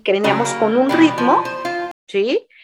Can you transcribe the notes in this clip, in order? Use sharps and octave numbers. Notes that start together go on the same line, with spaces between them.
C#3 F#3 G3
A#3
B2 E3 G3
F3
C5
F4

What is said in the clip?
Que veníamos con un ritmo, ¿sí?